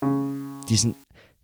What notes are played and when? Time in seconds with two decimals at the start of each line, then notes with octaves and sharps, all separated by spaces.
0.02 C#3